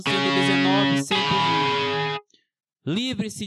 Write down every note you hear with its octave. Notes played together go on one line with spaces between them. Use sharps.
C#3 C#4
G#4 B5